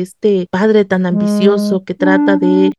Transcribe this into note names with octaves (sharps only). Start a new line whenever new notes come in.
G#3
D4
D4